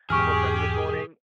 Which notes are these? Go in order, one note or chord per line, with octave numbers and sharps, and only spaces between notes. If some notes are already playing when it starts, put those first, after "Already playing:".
E2 G#2 B2 G4 G#4 C#6 F6